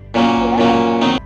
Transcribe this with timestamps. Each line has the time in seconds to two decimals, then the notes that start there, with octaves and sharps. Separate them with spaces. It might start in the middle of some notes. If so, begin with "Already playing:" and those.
0.14 A#2 F#3 A#3 C#4
0.58 A#2 F#3 A#3 C#4
1.01 D#3 F#3 C4 D#4